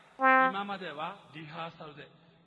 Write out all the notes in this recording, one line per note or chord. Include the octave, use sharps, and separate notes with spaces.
C4